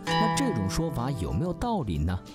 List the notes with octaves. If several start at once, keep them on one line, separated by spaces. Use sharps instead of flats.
E3 A#5 B5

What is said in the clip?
那这种说法有没有道理呢？